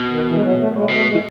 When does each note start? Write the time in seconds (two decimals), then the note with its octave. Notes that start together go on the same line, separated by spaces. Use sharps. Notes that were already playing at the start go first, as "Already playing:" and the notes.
Already playing: B2
0.09 D#3
0.25 E3
0.34 G#3
0.41 F#3
0.57 A3
0.73 G#3
0.90 B2 A3
1.06 G#3